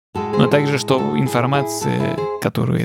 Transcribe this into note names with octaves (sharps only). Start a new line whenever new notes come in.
A2 G#3 F#4 A4
G#4 C5
F#4 A4
G#4
F#4 A4
E4 G#4
E4 G#4
F#4 A4
E4 G#4
G#4 C5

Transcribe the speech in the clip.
но также, что информация, которая